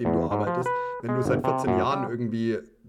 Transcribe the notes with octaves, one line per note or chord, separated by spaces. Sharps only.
E2
G#2
F3
B4
G#3
G1
C3
F#2
G3